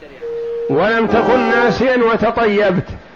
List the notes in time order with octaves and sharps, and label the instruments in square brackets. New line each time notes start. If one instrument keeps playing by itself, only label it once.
[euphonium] A#4
[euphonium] G#2 [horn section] C#3 F#3 G4
[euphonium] B4